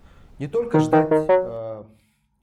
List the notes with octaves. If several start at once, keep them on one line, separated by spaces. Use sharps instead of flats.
D#3
D#3
D#3
F#3